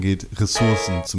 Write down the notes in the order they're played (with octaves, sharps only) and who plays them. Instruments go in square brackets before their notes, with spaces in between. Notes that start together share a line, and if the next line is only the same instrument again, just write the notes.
[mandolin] E4 A#5 [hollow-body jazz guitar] A4 D#5 [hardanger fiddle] A#4 C#5 [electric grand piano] G#5 D#6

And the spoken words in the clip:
geht, Ressourcen zu